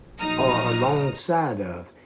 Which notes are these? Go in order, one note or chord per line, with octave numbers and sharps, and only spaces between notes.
A#1 F#3 D#4 A#5 D#6 F6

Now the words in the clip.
or alongside of.